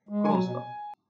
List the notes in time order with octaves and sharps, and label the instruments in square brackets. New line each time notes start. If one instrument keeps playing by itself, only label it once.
[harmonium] G#3
[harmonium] F#3 [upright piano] G#5
[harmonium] B2